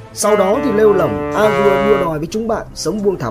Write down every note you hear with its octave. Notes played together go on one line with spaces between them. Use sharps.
G#3
D3
D3
C#3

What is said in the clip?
sau đó thì lêu lỏng, a dua đua đòi với chúng bạn, sống buông thả